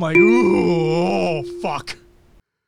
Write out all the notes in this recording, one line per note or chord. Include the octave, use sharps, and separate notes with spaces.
F4 D7